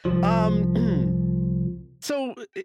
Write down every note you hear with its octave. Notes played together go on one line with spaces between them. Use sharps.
C2 F3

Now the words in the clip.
Um, so